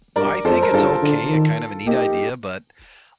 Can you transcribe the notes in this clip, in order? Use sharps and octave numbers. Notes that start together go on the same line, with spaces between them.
G2 A#4 D5
F2 A4 C5
A#4
G2 F4 A4
D3
D#3
A#3 D#4 G4